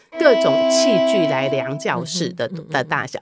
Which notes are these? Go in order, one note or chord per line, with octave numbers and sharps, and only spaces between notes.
C4 E4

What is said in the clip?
各种器具来量教室的的大小。